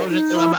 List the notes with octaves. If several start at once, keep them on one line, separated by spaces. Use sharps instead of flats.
E4
D#4
E4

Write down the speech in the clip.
oženil a, má,